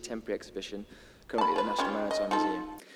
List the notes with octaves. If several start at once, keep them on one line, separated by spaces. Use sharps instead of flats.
A5 B5
F4 B4
C#4 F4 G4
D#5
D#4 F4 A4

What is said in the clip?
temporary exhibition currently at the National Maritime Museum,